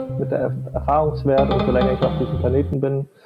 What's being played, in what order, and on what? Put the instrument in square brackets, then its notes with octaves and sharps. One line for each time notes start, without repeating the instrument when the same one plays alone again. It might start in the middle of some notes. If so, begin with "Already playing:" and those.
Already playing: [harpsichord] C4
[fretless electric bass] C3
C3
C#2
C3
[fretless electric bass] C#2 [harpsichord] G#3
[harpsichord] G3
G#3
[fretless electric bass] C#2
[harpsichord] G3
[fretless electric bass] D#3 [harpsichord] F3
[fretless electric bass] F2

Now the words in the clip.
mit der Erfahrungswert, umso länger ich auf diesem Planeten bin,